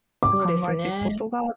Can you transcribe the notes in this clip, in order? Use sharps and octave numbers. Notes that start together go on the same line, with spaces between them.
D6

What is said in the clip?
考えていねく。ことが